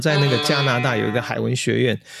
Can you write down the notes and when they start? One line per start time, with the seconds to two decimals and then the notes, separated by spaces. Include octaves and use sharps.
0.09 G3
0.26 D3
0.44 D3